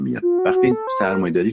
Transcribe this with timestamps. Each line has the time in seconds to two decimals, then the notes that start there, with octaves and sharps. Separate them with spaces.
0.22 F4
0.39 F#4
0.55 F#4
0.71 A4
0.87 C5
1.03 A#4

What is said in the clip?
میاره. وقتی سرمایهداری